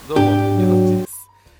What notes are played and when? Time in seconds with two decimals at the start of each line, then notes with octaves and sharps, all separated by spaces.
0.16 G#2 D4 G4
0.55 F#3